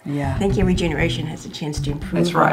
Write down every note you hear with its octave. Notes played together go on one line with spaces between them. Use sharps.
F#2
A2
B2
B2
A2
F#2
B2
D3
E3
F#3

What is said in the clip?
yeah. I think every generation has a chance to improve right.